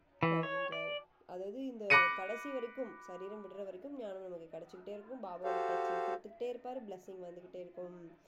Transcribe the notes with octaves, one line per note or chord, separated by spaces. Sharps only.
E3
C#5
D5
B5 D6 F#6 A#6 C#7 D#7
F#4 G4 A4 C5 F5